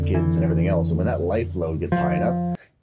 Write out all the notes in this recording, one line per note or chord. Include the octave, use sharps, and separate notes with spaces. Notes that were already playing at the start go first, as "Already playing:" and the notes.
Already playing: F2 D3
E3
F3